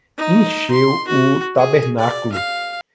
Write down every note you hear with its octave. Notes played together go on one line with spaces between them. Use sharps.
D#4
C6
F#4
G#4
D5
F5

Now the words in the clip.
encheu o tabernáculo.